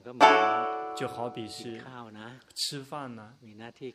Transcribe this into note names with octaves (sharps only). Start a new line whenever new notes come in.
D4 E4 F#4 A4 C#5